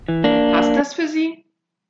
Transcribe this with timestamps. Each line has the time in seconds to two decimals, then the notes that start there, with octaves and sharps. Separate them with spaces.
0.08 E3
0.24 A#3 D4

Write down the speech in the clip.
Passt das für Sie?